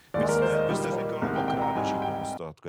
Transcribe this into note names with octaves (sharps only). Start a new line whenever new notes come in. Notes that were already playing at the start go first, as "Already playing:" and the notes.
D#2 D#3 G#3 D5
A#4
C5
D#5
A#2 G3 A#3 D#4
C2 C3 D#3 G#3
G5
G5
A#5
G#2 G3 C4 D#4 G#5
G5